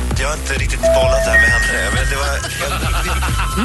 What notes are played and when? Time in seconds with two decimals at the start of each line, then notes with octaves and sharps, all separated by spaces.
0.83 E5
1.33 A#6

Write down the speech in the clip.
Jag har inte riktigt bollat det här med henne. Men det var...